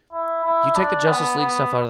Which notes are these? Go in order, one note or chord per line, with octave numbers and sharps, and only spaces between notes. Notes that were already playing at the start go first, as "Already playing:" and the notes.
E4
E4
D4
B3
B3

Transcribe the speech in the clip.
You take the Justice League stuff out of